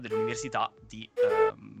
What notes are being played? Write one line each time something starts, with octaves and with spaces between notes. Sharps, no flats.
A4
B4
A4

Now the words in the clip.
dell'Università di ehm,